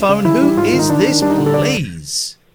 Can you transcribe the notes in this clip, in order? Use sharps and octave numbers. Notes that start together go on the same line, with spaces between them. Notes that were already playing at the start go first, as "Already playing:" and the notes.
C#3
E3 E4
G3
G#2 F4
F4
D#3
D#4
D#3 D4
D#3
G3 D4
D#4
D3
A4
D5